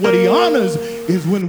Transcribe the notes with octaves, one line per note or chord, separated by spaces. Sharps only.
A#3